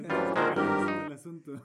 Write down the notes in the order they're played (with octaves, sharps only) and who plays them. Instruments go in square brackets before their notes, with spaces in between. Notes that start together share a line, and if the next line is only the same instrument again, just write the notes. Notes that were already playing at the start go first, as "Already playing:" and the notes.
[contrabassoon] F#2 [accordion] A2 C3 E3 [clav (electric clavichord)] G3 F4
[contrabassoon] A#2 [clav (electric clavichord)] D3 D#3 G#3 [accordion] A#4 C5
[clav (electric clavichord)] G#1 [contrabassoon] G2 [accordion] G4 A#4
[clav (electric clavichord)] D#4